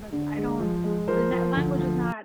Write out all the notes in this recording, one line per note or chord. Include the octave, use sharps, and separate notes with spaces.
D3
G#3
F3
G#3
F3 A#4 C5
F3
D2
F3